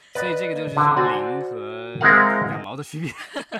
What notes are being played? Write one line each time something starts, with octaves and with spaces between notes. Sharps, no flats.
B4 D5 D#5
D3
F#4 C5 D5 F#5 G#5
G#3 C4 E4 A#4 F5 F#5